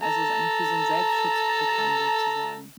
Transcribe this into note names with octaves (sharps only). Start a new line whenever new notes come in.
A4 A5 A#5